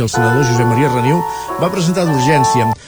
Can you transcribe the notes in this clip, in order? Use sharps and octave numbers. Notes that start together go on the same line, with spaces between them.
F4 A4 B4 F#5
F#4 D5
A#5
F#3 E4 C#5
D5 G5 A5
A3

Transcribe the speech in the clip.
i el senador Josep Maria Reniu va presentar d'urgència